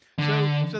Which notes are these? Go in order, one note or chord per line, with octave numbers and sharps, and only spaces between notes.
D3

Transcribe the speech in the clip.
So, so